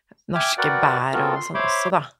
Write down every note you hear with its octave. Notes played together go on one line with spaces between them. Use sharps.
E5 G5 G#5 D6 F6
F#4 A#4 B4 D5 F#5 G5
B3 C4 F4 F#4 A4 A#4
C6
C5 C#5 E5 B5 C6 D6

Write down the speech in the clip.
norske bær og sånn også, da.